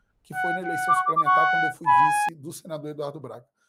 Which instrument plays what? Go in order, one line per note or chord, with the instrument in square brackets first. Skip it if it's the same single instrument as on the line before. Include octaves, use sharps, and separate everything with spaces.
[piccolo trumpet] F#5
F#5
[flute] D6
C#6
D6
D6
[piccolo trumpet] F#5 [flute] C#6
[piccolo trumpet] G#5 [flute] B5